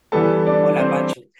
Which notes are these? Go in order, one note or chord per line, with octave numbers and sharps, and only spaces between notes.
E3 G3 B3 A4 A5
D4 D5
C4 C5